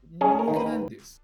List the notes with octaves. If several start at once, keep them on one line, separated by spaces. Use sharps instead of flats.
C#4 G#4
A#4
D#3
B4